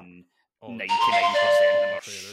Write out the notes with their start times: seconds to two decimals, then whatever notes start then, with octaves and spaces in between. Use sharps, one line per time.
0.89 A#5
1.00 C6
1.12 F5
1.23 C6
1.34 D5